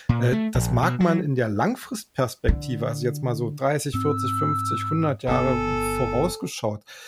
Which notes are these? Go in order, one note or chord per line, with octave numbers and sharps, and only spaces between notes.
A#2
A3
A#1
B2
F#3
D3
G#2 C4 E6
G1 B3 A4 G#5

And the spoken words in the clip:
Äh, das mag man in der Langfristperspektive, also jetzt mal so 30, 40, 50, 100 Jahre vorausgeschaut,